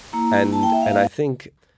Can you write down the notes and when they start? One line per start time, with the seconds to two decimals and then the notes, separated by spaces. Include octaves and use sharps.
0.13 A#3 E4 A#5
0.53 A5
0.63 G5
0.73 E5
0.82 F5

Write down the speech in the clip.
And, and I think